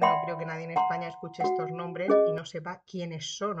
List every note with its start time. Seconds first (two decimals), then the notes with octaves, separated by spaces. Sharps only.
0.02 D5 E5 F#5 G5 B5 C6
0.76 F#5 A#5 C6
1.40 F#4 F#5
2.08 C#4 G#4 D#5